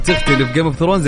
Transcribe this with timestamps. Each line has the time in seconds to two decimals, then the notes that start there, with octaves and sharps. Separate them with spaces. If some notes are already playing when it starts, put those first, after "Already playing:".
0.09 D#4
0.28 D#4